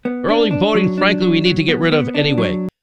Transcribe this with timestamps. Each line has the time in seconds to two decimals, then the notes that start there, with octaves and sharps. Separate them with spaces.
0.05 B3
0.29 D4
0.51 D4
0.75 F#3
0.98 D4
1.22 F#3
1.45 F#3
1.68 B3
1.92 B3
2.14 D4
2.38 F#3